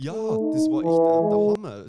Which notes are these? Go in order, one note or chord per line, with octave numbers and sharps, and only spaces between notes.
A3
D#4
E3
G#3